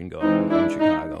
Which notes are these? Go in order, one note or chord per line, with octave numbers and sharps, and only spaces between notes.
E3 G#3 C4 D#4
D4 E4
D#4